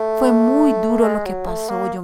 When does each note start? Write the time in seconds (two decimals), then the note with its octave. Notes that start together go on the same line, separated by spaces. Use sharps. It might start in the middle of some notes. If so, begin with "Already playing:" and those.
Already playing: A3
1.03 G#3
1.25 F#3
1.47 A3
1.69 A#3